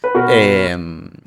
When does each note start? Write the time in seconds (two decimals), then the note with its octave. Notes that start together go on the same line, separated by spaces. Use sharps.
0.04 B4
0.15 B2 F#4 A#4